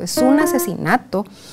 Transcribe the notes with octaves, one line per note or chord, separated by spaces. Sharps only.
D#4
F4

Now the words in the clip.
Es un asesinato